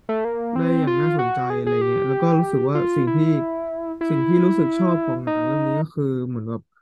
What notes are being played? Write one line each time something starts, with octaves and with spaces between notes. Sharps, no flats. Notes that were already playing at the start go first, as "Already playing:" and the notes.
A3
A#3
C4
F4
F#4
G#4
G#4
G4
F4
E4
E4
D#4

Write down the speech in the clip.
ได้อย่างน่าสนใจอะไรเงี้ยแล้วก็รู้สึกว่าสิ่งที่สิ่งที่รู้สึกชอบของหนังเรื่องนี้ก็คือเหมือนแบบ